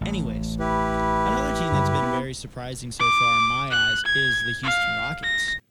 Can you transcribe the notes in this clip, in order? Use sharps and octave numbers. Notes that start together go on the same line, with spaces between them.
A1
E4 G4 B4
F#2 C#3 G3
B3
D6
F#6
G#6
F5
A#6